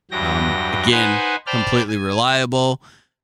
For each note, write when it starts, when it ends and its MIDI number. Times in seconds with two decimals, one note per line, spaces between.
0.11 0.88 40
0.11 0.88 43
0.11 0.88 54
0.11 0.88 79
0.11 0.88 94
0.91 1.36 63
0.91 1.36 71
0.91 1.36 72
0.91 1.36 78
0.91 1.36 80
1.46 1.82 72
1.46 1.82 74
1.46 1.82 79
1.46 1.82 81
1.46 1.82 83
1.46 1.82 89
1.88 2.19 80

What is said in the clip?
Um, again, completely reliable